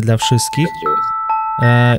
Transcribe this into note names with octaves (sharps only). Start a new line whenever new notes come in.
A5
B6
E6
A5
A#6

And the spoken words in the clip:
dla wszystkich. E,